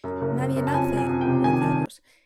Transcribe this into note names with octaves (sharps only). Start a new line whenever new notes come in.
F#2
F#1
F#1
F#2
A5
F2 G#5
C3
G#5
F2
C3 G5
D#3 G#5
D#3 A5